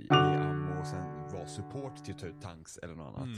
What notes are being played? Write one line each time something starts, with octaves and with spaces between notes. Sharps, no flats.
D3 F#4 D6 F#6 F7